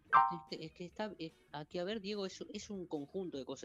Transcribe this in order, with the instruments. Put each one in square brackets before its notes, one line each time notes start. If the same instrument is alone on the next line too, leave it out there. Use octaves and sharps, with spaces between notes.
[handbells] G5 A#5 C6 D6 E6 G6